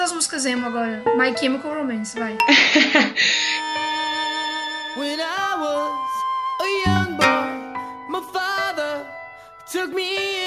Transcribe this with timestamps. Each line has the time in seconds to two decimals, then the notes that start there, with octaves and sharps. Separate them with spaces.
1.06 A#4 A5
2.40 A#5
3.33 D#4 A6
5.41 D#6
5.74 C6
6.86 G2
7.21 C4 D#4 A#4